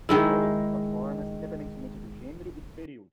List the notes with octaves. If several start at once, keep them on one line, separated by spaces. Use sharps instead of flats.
D#3 G#3 E4